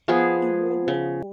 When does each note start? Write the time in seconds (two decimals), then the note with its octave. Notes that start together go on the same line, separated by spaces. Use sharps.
0.08 F3 B3 G#4
0.88 C#3